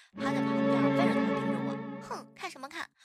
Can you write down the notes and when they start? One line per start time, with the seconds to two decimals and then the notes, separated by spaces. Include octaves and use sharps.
0.18 C#3 G3 A3 C#4 A4 C#5